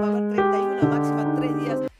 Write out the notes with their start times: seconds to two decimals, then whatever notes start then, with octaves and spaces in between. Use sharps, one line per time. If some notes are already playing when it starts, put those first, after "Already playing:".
Already playing: G#3
0.38 G4
0.82 D3
1.25 D#4
1.69 C4